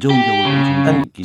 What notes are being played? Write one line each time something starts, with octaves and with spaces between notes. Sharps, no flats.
G4
C#3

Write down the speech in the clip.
좋은 경우들이 종종 아니 있긴